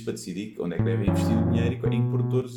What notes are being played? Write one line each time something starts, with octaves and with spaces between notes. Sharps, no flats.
A2
F#2 E3 C#4
B2